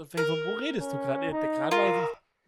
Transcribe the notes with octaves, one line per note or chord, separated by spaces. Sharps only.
A#4
C#4
D#4
F4 A#4